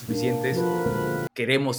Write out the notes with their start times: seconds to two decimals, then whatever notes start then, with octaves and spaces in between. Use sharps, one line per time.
0.08 A#2 A#3 D4
0.53 F3 F4 F#4 A4 B4
0.70 E3 A#4
0.86 A#2 D3 G#3 A#3 C4 B4